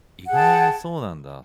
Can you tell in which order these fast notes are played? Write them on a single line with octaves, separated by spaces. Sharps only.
F#5 G#4 G5 A5